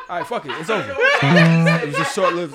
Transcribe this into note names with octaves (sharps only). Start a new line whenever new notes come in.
C#3
F3
E3